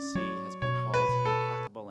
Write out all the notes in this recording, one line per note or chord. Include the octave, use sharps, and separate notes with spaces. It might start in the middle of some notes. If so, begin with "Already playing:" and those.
Already playing: C#4 D5
F#3 C#5
B2 C#5
B4
B2
A4